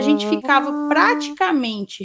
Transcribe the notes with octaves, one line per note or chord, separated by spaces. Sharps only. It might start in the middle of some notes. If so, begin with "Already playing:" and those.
Already playing: G#3
C4
D4